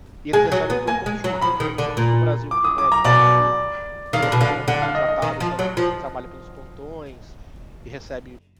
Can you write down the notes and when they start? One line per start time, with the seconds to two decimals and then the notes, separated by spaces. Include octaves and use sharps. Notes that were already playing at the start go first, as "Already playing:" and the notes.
0.33 G#3 G#5
0.52 F#3
0.70 B3
0.87 A#3 G#5
1.06 G#3
1.24 F#3
1.34 A#5
1.41 F3 B5
1.60 D#3
1.78 D3
1.97 A#2
2.51 D6
2.65 D#6
2.78 D6
2.92 A#5
3.05 B2 D5
4.13 D#3 F5
4.23 D3
4.32 B2
4.41 D3 F5
4.68 D3 F#5
4.82 F5
4.95 D#5
5.09 D#5
5.22 D#3
5.40 F3
5.59 F#3
5.77 F3